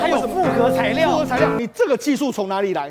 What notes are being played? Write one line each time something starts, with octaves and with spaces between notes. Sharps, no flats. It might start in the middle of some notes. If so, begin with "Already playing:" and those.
Already playing: G#3 C4 F4 G#4
F2 C3 F3
E3 A3 C#4 E4